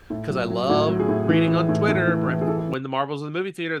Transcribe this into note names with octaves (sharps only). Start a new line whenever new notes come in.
A2
F#3
F#3
A2 F#4
F#3
G#4
A2
E3
E3
A2
A2
E3
E3
G#4
E3 A4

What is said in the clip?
because I love reading on Twitter right before when the Marvels in the movie theater.